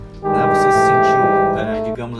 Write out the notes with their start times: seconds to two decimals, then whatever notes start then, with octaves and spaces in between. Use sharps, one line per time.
0.24 G2 D#3 G#3 G4
0.71 G#2 E3 A3
1.19 G#2 E3 G3
1.65 A3